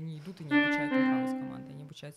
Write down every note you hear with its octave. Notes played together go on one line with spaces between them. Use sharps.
D4
C4